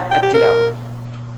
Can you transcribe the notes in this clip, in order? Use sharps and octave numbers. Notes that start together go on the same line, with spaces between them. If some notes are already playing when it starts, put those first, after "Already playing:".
G5
G4
A#4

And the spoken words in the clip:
التلاوة.